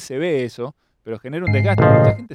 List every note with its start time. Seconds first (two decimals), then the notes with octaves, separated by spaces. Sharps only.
1.47 G#2 C7
1.78 A1 A#2 C#3 F3 D#5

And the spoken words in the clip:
se ve eso, pero genera un desgaste. Mucha gente